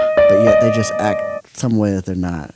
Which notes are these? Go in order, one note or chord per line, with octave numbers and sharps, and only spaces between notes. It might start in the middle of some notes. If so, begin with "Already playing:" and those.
Already playing: D#5
D5
D#5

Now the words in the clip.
but yet they just act some way that they're not.